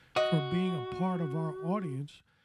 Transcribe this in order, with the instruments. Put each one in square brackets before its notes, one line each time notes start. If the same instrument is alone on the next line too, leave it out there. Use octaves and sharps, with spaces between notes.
[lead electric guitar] F#4 [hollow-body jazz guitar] D#5 F#5